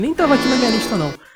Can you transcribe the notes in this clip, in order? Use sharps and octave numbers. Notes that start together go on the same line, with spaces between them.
A#1 E3 C#4 D4 G#4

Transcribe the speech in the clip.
Nem tava aqui na minha lista, não.